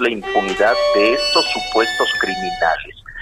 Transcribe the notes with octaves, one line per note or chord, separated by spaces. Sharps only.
G4
D5 C#6
F#6 E7
F#5
A6
F#5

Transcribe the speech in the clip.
la impunidad de estos supuestos criminales